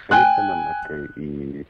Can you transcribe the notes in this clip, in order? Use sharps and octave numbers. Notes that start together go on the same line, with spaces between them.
G5 G#5 F#6